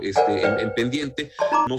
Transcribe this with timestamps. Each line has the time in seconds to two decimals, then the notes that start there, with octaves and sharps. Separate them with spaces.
0.16 A#4 C5 D5 F#5 G#5
0.43 B4 C5 D5 G5
1.39 D5 A5 C6
1.52 D#4 A#5 C6 D6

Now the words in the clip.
este, en, en pendiente, no